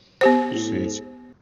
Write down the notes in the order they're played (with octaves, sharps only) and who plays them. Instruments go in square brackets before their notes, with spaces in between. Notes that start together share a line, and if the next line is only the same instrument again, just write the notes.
[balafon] B3 G4 C5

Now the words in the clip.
Sí,